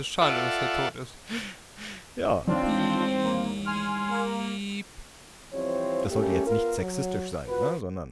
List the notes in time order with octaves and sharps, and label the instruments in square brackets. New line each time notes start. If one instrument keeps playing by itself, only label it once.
[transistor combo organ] F4 A4 D5 E5 F#5
[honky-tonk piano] A1 D#2 [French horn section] C4 [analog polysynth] D4 F4
[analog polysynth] A#3
G#5 C6 F6
[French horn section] A#3
E3 F3 G3 C4 C#5
G3 A3 A#3 C#4 G4
B3 F4 A#4
F#3
F4 F#4 B4